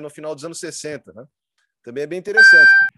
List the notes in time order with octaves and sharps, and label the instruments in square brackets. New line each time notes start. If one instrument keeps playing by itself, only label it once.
[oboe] G5